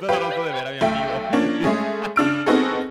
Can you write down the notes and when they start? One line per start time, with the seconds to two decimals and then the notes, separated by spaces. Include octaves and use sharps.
0.09 G4 B4 F5 G5
0.81 B1 A3 E5 G5
1.33 F3 A#3 C#4 D4
1.64 G#3 A3 C#4 G#4
2.16 C#3 D4 F6 D7
2.46 B3 C4 D#4 F#4 G#4 A4